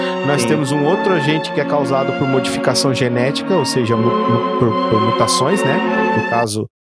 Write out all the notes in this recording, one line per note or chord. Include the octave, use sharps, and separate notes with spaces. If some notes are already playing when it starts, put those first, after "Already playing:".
Already playing: F#3 C4 A#5
D#3 F#3 A3 C#4 A5
F3 A#3 C#4
F5
F#3 A#3 C#4
D#3 A#3 C#4
A#5
F#3 A3 C4 C6
F#3 C4 C6
F#3 A3 C4 A#5
A5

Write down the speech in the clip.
Nós Sim. temos um outro agente que é causado por modificação genética, ou seja, mu- por, por mutações, né? No caso,